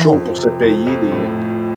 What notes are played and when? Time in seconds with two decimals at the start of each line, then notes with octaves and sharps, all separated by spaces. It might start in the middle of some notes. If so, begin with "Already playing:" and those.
0.13 F2
0.38 C3
0.62 F2
0.87 F2
1.12 A2
1.36 F3